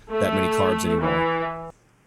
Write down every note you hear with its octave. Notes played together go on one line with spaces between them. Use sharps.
A3
E3